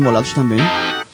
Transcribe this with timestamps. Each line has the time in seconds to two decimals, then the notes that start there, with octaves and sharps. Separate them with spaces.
0.01 F#4 A4
0.59 F2 F3 D#4 A4
0.73 F#4 G4
0.90 F#5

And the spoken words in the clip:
Molhados também.